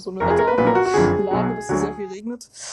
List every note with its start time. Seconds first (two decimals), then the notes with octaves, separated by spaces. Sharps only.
0.20 F1 F2 F3 A#4
0.30 G#4
0.39 A#4
0.47 B4
0.58 B1 A#2 F3 B4
0.67 A#4
0.75 F#4
0.85 F#4
0.94 F#1 F2 D3 F3 G#4
1.31 B1 B2 F#3
1.69 D2 D3 F#3